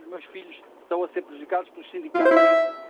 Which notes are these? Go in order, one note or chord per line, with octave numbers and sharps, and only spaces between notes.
F4
E4
C5
E4
E5